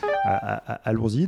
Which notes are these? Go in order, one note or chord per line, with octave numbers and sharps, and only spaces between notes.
G#4
D5
G5